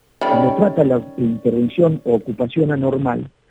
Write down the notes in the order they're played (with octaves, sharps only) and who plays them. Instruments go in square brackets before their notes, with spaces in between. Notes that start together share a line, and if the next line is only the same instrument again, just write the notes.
[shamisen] D#3 G3 B5 [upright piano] C#4 D5 [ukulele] A4 E5 G5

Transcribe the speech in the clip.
donde trata la intervención o ocupación anormal,